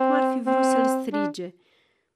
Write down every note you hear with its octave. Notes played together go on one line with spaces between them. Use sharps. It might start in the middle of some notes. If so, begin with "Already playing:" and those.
Already playing: C4
C4
D4